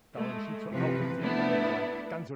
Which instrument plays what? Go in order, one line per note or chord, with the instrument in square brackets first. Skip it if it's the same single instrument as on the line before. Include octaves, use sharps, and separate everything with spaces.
[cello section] G#3 [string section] A3
[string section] C3 E3 F3 [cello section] C4 B4
[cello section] A3 D4 [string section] B3 E4